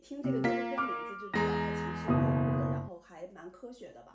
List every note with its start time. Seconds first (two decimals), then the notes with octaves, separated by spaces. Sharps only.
0.24 C3
0.44 A#3 F4 B6
0.78 D6 F6
1.34 E2 G#3 A#5 A#6
2.07 F#1 B2 D#6